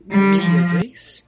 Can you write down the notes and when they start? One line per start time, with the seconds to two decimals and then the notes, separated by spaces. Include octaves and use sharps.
0.11 G3
0.41 F3